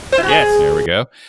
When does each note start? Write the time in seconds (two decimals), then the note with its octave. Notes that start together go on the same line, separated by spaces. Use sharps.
0.12 C5
0.18 E4
0.23 F#4
0.28 G#4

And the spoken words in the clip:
Yes. There we go.